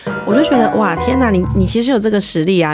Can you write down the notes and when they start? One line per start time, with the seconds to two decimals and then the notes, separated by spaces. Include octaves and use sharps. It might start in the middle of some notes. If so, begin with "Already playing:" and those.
0.07 A1 F6
0.30 B2 D5 E5 F6
0.53 D3 F#4 F#5 G#5 C#6
0.72 B4
0.97 E2 F#4 B4 C6
1.43 C#2 A2